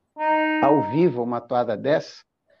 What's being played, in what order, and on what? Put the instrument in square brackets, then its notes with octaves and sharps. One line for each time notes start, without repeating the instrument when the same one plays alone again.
[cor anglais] D#4